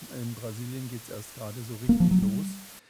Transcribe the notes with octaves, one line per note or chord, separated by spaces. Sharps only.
A#3
F3
F#3
G3